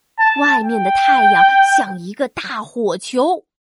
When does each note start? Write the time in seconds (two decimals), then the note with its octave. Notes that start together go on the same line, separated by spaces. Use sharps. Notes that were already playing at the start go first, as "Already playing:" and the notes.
0.19 A5
0.64 G5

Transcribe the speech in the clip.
外面的太阳像一个大火球，